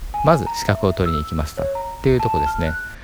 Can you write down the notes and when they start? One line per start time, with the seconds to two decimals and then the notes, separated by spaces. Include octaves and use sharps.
0.14 G#5
0.46 A#5
0.68 E5
1.06 E6
1.57 C#5
1.75 A#5
2.20 A5
2.46 F6
2.67 F#6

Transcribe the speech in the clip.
まず資格を取りに行きましたっていうとこですね。